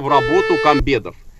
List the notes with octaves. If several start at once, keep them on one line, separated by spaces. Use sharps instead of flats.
A4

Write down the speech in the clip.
в работу комбедов.